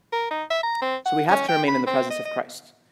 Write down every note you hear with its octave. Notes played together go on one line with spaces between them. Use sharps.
A#4
D#4
E5
A#5
C4
F#5
C#4
G5
B5
C4
D#5
D#5